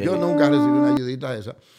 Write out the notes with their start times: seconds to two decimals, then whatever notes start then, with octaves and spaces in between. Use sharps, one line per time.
0.13 D4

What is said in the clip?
Yo nunca recibí una ayudita de esa,